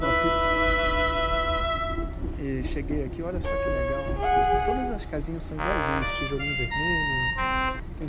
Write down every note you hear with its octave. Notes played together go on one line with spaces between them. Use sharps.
B4 E5
C#5
G#4 F#5
D#2
D5
F5
A#5
C4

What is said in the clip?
um apito. E cheguei aqui, olha só que legal. Todas as casinhas são iguaizinhas, tijolinho vermelho, tem